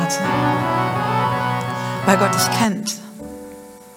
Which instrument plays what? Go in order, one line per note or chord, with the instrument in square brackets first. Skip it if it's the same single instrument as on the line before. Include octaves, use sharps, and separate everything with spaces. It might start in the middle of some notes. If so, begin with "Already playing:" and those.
Already playing: [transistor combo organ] C#4
B2 F#3 D4
C#4
B2 F#3 E4
F#4
F#4
B2 F#3 G#4
A4
B4
B2 F#3 C#5
B4
C#5
B2 F#3
B2 F#3 E5
B2 F#3 F#5
G#5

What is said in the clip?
hatte. Weil Gott dich kennt.